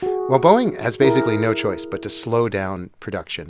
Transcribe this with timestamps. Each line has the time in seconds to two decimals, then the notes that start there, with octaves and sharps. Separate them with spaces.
0.03 F#4 G#4
1.01 E4 G#4 A#4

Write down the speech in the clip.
Well, Boeing has basically no choice but to slow down production.